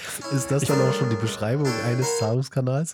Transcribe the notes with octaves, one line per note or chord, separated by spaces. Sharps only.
C#4 E4
C#3 F3 G3 A3 D4 A#4
C#2
D4 E4 G4 A4 C#5 G5
A#4 C5 F5 F#5 G#5 B5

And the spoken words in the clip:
Ist das dann auch schon die Beschreibung eines Zahlungskanals?